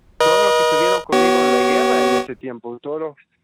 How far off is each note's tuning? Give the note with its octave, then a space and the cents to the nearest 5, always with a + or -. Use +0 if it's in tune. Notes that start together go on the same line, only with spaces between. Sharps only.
B4 -45 D#5 +0
B3 -15 F#4 +45 C#5 +0